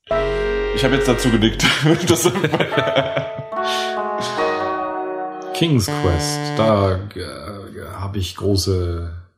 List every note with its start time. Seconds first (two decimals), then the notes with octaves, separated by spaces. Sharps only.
0.11 F#1 G4 G#4 A#4 C5 E5
2.71 A4 D#5 E5
3.52 A3 F#4
3.97 G#3
4.37 D#3 F#3 D#5
4.60 F#3
5.88 D3